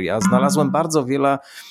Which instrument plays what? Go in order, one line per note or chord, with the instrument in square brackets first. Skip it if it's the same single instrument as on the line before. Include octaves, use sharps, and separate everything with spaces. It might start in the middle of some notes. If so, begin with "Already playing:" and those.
[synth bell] F#3 G3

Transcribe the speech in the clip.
Ja znalazłem bardzo wiele